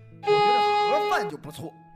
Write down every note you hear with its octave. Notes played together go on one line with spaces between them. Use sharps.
G#4